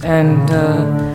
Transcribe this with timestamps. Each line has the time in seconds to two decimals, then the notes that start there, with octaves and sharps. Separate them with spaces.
0.21 A#2 C#3
0.60 A2 D3